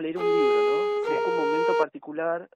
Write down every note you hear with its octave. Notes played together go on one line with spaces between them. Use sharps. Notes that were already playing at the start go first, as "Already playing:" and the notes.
G#4
A#4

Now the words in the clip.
leer un libro, ¿no? Busco un momento particular